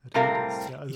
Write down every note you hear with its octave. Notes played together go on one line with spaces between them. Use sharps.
A2 C3 G3 C4 A#4 F5